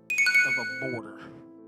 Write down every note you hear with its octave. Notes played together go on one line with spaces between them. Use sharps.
D#7
C#7
F#6
C#7